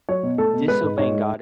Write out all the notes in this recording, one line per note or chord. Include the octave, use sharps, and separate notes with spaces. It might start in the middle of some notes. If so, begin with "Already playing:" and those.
F#3 C#5
B2
A3 A4
B2
G#3 B4
G#2
G#2 C#5
G#3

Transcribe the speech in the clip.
disobeying God.